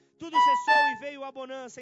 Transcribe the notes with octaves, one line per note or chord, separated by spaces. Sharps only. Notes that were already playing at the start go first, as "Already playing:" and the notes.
B5
A5